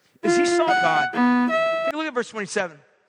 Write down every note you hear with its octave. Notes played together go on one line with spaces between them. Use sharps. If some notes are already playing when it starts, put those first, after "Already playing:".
F4
F#5
B3
E5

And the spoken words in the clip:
is He saw God. Take a look at verse 27.